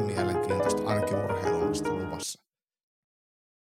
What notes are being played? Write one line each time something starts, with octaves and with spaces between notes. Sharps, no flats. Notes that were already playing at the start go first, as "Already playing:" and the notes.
Already playing: A#2 F#3 B3 G#4
F4
G#4
B4
D5
D#2 D#3 G#3 B3 B4
D#5
B4
D5
A#4
G#4
D#2 D3 G#3 G#4
A#4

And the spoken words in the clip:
mielenkiintoista, ainakin urheilullisesti luvassa.